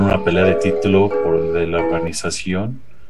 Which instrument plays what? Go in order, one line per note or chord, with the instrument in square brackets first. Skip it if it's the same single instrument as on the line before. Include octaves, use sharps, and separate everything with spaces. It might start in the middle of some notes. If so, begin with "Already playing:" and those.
Already playing: [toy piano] G#4 B4
A5
D5
D4 G#4 B4 E5
F#5
D4 G#4 B4 G#5
E4 B4 G#5